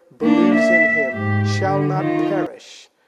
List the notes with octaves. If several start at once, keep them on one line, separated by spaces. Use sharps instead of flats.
A#3 D4
E5
G#2 G4
D3
D#3 F4